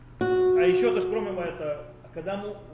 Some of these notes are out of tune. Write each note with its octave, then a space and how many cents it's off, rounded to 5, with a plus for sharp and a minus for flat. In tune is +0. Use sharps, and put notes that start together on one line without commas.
F#4 -10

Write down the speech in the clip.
а еще, то есть кроме этого, когда мы